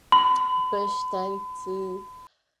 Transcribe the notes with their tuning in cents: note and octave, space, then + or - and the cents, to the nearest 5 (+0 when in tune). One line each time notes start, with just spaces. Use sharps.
B5 +40